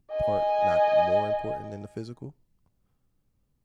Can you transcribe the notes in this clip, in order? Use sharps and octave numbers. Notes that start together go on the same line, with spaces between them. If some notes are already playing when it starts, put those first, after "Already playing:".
D#5 G#5